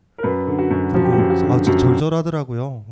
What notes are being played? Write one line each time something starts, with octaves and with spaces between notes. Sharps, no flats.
A#4
F#2 B4
D3
F#4
F#2
F3 F#4
G4
F#4
F#2
F#4
D3
F#2 F#4